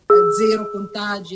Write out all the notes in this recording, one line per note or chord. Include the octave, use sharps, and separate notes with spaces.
G#4 E6